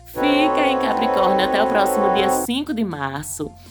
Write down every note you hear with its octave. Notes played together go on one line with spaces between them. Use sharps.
C4 D#4 F#4 A4 B4 C#5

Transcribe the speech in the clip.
fica em Capricórnio até o próximo dia 5 de março.